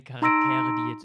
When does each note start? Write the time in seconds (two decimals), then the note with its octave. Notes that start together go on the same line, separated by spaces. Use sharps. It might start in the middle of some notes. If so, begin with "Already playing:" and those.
0.22 D#4 A#5 C6 E6 A#6 D7